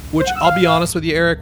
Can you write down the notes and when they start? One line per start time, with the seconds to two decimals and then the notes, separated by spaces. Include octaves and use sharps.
0.19 C5
0.27 F#5
0.35 E6
0.44 F5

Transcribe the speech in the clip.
Which I'll be honest with you, Eric.